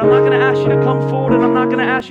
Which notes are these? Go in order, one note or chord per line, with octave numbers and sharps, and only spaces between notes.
C#3 G#3 D#4 A#4
C#3 G#3 D#4 A#4
A#3 C#4 E4 A#4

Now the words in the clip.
I'm not going to ask you to come forward and I'm not going to ask